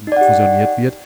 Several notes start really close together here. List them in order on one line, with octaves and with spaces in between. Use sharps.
D#4 D5 F#5 G4